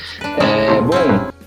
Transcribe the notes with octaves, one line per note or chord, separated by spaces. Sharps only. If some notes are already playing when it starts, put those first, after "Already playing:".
D4 B4
C#3 G#3 E4 A#4
D#2 A2 C3
C4 C#4 E4
G2